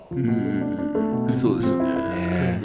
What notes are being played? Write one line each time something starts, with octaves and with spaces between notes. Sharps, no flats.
F3
B2
A3
D4
D4
A3
B2
C3
F3
C4
E4
E4
E4